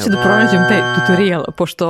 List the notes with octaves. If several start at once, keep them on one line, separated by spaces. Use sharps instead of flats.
B2 G6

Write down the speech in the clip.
ću da pronađem taj tutorial, pošto